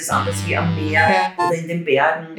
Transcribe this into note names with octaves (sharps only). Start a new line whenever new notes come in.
G2
G#5
F4 A5